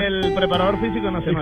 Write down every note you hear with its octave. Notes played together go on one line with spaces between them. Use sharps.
G4
A2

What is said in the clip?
el preparador físico nacional.